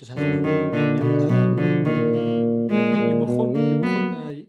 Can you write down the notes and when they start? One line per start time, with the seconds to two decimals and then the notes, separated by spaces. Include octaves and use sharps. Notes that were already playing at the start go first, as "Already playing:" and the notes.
0.16 F#2 D3
0.44 D#3
0.73 A#2 D3
1.00 B2 D3
1.29 B2 F#3
1.57 D3 F3
1.85 A#2 D#3
2.14 A#3
2.70 A#2 G#3
2.98 A#2
3.27 B2
3.55 D3 A#3
3.83 F#3 B3